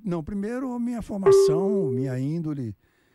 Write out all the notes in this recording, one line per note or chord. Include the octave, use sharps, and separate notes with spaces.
G4